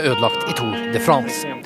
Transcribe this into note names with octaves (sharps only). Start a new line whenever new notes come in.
A#4
G#4
A#3
D#4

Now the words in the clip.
ødelagt i Tour de France.